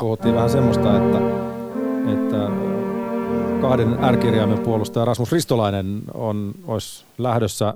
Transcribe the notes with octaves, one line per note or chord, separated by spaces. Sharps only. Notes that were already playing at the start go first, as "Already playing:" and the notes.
F2 C3 G3 A#3
A3 C4
G3 A#3
F2 C3
G3 A#3